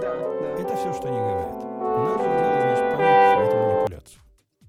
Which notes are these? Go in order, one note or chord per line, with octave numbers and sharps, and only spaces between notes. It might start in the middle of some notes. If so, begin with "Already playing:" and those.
Already playing: F#2 F#3 C4 B4 D#5
A4 C5
G4 B4
G4 B4
B2 A3 C4
F#4 A4
G4 B4
G2 D#3 G3 C4 G4 B4
A4 C5